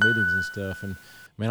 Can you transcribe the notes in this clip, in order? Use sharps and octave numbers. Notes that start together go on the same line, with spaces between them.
F#6